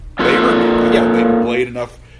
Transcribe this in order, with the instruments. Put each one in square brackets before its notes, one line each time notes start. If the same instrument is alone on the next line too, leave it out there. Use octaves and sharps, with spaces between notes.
[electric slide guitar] A#3 F4 A4 B4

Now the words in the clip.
they earned it. I Yeah. thought they laid enough